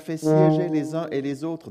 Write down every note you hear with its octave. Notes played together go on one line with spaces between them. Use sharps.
D#3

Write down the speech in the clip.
fait siéger les uns et les autres